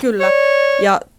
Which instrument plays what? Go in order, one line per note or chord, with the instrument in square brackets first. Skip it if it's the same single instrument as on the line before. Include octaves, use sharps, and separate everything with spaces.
[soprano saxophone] C#5 [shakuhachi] D5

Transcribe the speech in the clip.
Kyllä. Ja